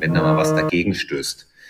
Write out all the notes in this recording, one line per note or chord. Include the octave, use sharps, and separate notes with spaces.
D#3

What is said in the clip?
wenn da mal was dagegen stößt.